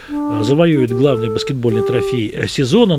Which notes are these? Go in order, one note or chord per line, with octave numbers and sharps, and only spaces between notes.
D4
D#4
G4
A4
G4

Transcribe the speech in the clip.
завоюет главный баскетбольный трофей сезона.